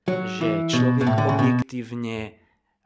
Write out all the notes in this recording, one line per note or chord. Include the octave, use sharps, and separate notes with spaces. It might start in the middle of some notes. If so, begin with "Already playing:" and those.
F#3
E3
B2
B2
A2
D3
C#3
B2